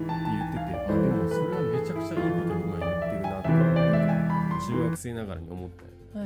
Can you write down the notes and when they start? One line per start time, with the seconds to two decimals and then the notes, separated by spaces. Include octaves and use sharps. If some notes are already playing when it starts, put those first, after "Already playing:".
Already playing: G#2 E3
0.09 A5
0.25 A5
0.41 G#5
0.56 F5
0.74 D5
0.89 A2 E3 C5
1.10 A4
1.31 B4
1.52 A4
1.74 G#4
1.96 E4
2.17 F2 E3 F4
2.49 G#4
2.81 D5
3.02 E5
3.24 G#5
3.44 E2 C3 E3 E5
3.61 C5
3.76 D5
3.93 E5
4.09 G#5
4.30 B5
4.51 C6
4.72 E3 C6